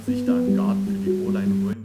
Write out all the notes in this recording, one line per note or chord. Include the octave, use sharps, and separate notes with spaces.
B3
B3
G3
G3
G3
F#4
G3
G3